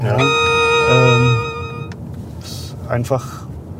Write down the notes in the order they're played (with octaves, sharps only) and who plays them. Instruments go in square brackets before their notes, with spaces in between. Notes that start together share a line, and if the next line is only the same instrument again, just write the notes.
[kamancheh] A#4 D#6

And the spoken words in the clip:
Ja. Ja. Ähm, ist einfach,